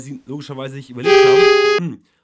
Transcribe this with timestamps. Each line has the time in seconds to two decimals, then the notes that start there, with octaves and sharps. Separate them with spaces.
1.05 G4 G#4
1.37 G#4